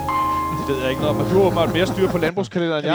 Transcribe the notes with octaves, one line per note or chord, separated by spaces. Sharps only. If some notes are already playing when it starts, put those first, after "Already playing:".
Already playing: F1 D#2 D#3 G#5
C6
A#1 G#2 F3 G#3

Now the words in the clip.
Det ved jeg ikke noget om, men du har åbenbart mere styr på landbrugskalenderen, end